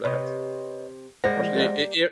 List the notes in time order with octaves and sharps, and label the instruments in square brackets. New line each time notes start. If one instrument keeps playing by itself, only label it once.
[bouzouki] C3 [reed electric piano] B4 C#5 D#5
[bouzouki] G3 A#3 [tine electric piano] G#3 A#6 [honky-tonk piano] C5 [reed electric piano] F#5